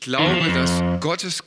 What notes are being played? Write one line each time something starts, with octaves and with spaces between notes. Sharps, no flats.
D#3
E2
F3
E3
F2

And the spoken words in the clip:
glaube, dass Gottes